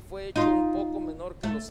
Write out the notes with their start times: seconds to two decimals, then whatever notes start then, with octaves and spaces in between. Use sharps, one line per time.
0.36 D#4 F4
1.43 A3